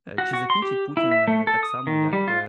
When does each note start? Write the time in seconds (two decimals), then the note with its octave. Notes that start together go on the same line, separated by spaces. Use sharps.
0.18 F#4
0.33 F#4
0.50 C6
0.62 G4
0.97 E4
1.11 E5
1.27 A3
1.47 A4
1.63 D#6
1.87 D#3
2.13 G3
2.28 F4